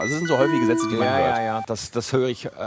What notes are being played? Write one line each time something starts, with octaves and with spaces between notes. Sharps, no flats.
B6
F#6
E4
D6
G5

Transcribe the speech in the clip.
Also das sind so häufige Sätze, die man ja, hört. Ja, ja, das, das höre ich äh,